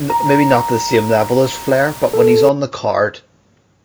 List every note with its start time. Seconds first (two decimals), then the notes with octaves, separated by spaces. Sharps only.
0.10 A#5
2.13 A4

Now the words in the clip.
maybe not the same level as Flair, but when he's on the card,